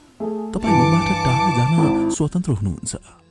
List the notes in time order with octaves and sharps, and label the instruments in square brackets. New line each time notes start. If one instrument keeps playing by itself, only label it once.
[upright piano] A3 [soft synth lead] G#4
[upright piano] G2 E3 [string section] A5 D6 [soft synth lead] C#7
[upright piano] G#1 B5 [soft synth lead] E4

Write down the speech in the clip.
तपाईँ मबाट टाढा जान स्वतन्त्र हुनुहुन्छ।